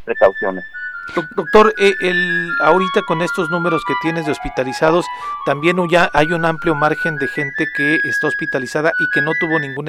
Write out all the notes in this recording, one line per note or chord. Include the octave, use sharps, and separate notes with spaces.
A6
A6
A6
F#6
F6
F#6
G#6
G#6
F#6
A6
A6
G#6
F6
C#6
B5
F6
F6
D6
B5
G#5
F5
F#5
G#5
G#5
A5
B5
D6
C#6
D6
D6
F#6
F#6
F#6
F6
F#6
F#6
G#6
B6
A6
G#6
F#6
G#6
B6
A6